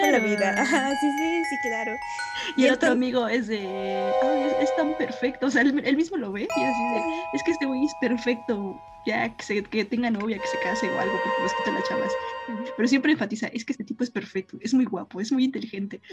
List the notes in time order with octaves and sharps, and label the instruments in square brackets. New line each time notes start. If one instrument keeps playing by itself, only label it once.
[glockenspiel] C#7
G#6
C7
F#7
G#5
C#7
B6
C#7
A#5
F#6
[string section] B4 C5 D#5 F#5 G5
[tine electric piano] E5 [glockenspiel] G#5 B5 D#7
[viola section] A#4 C5 D5 [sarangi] A#5